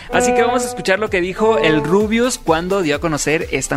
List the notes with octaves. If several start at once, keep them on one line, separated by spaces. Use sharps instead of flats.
B3
A3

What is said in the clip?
Así que vamos a escuchar lo que dijo el Rubius cuando dio a conocer esta